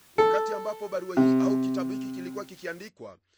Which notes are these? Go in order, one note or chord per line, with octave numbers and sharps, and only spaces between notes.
A4
C3